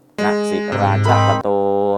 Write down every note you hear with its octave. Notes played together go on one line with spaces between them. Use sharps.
G#3
G#2 C3
C4 D#4 A#4 B5